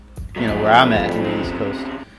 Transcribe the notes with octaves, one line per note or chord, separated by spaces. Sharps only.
F2 F#3 A3
C#3 C4